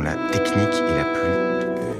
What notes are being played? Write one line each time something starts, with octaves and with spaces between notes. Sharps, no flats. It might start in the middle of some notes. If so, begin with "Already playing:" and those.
Already playing: C4
D#4 E4
B3
B3
B3
B3
B3
B3
F#3
F#3
E4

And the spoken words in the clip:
la technique est la plus